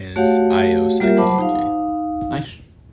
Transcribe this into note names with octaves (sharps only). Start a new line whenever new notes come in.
A3 F#4 G4 C#5 F5 F#5
G3 A#3 F4 G4 A#4 E5
F#3 C5 F#5 A5 B5 D6
D#4 F5